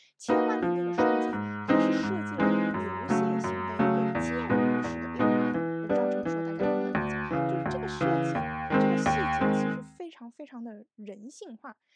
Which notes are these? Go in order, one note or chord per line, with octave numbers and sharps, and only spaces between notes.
A#3 D#4 F#4 B4
F3
A#3 D#4 F#4 B4
G#2
E3 G#3 C4 D#4
G#2
E3 G#3 C4 D#4
F#2
C#3 F#3 A3
F#2
C#3 F#3 A3
E2
B2 G#3 B3 D#4
E2
B2 G#3 B3 D#4
E3
G3 B3 D4
E3
G3 B3 D4
D2
C#3 E3
D2
C#3 E3
D#2
D#3 G#3 C4
D#2
D#3 G#3 C4